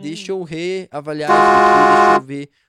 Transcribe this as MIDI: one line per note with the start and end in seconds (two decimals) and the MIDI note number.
1.29 2.16 56
1.29 2.16 65
1.29 2.16 66